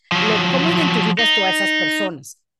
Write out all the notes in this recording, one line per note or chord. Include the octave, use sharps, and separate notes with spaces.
F3 F#3
D#4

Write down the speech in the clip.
lo, cómo identificas tú a esas personas?